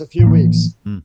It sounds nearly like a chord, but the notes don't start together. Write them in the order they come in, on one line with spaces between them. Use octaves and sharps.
A2 F3 A#3 E3